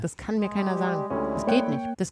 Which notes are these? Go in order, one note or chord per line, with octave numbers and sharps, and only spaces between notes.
G#3
G3 G4
D2 G3 A3 C#4 E4
A#3 C#5 G5 F#6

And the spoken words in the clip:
Das kann mir keiner sagen. Das geht nicht. Das